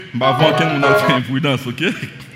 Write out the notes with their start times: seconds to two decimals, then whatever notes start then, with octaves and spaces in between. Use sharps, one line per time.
0.23 F#4 G4
0.39 D3 E3 G#3
0.53 F#4 G#4
0.69 F4
0.83 G#3 G#4 C#5 F5
1.01 A3 C4 E4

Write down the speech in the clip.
avant qu'on a fait imprudence, ok?